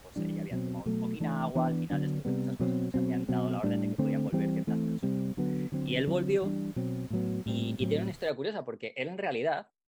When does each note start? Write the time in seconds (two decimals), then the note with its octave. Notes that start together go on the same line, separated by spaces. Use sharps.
0.16 E3 G3 D4
0.51 B2 F#3 C4
0.85 B2 F#3 A3
1.20 E3 A3 D4
1.55 E3 B3 D4
1.90 D3 F#3 B3 D4
2.25 C3 G3 B3
2.60 B2 F#3 A3 C4
2.94 B2 F#3 C4
3.28 B2 F#3 C4
3.63 A2 G3 D4
3.98 D3 A3 C4
4.32 E3 G3 C4
4.67 E3 A3 C4
5.02 C3 G3 C4
5.37 D3 F#3 B3
5.72 D3 F#3 C4
6.07 D3 F#3 C4
6.42 E3 G3 D4
6.76 B2 F#3 C4
7.10 A2 F#3 B3
7.46 A2 G3 C4
7.80 A2 F#3 C4